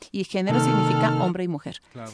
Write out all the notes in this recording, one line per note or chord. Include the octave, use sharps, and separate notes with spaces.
C3 D#3 A#3 D#4 A4 F6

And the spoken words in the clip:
Y género significa hombre y mujer, Claro.